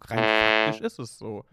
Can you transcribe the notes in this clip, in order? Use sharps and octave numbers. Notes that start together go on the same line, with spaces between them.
A2